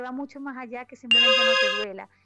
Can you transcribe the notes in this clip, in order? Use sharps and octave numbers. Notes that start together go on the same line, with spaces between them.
C5 D#6 G#6 F7